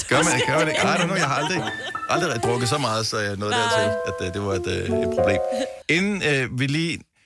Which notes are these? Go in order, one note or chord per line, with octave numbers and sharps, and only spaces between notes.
D#2
A5
D#4
G3
E3
E6
A#5
A2
A6
E6
F4
G4
B4 E5 C6 G6
F4
A#3 F#4 A4 E5
C5 C#5 D#5 F5 F#5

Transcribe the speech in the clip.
Gør man, gør man ikke? I don't know, jeg har aldrig, aldrig drukket så meget, så jeg nåede Nej. dertil, at uh, det var et, uh, et problem. Inden uh, vi lige...